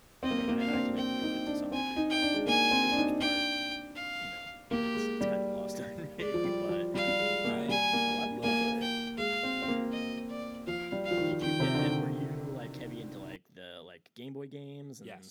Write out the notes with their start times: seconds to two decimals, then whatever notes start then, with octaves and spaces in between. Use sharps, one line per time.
0.23 C4 D#5
0.30 A#3
0.39 C4
0.48 A#3
0.60 F5
0.67 D4
0.73 C4
0.97 C4 G5
1.22 D#4
1.47 D4
1.72 C4 G#5
1.96 D#4
2.10 G5
2.22 D4
2.34 G#3
2.47 A#3 G#5
2.71 C4
2.92 D4
2.97 D#4
3.21 D4 G5
3.96 F5
4.71 A#3 G4
4.95 G#3
5.21 G3
6.19 G#3 D5
6.34 F3
6.44 G3
6.69 F3
6.94 G3 F5
7.08 G3
7.20 G#3
7.45 A#3
7.68 G3 G#5
7.93 A#3
8.43 A#3 G#5
8.81 G5
9.18 G#3 F5
9.43 C4
9.62 C4
9.68 A#3
9.92 D#5
10.29 D5
10.67 F3 F5
10.92 G3
11.05 F5
11.11 F3
11.17 D#3
11.31 F3
11.41 D#3 G5
11.60 C3
11.74 D3
11.79 D#3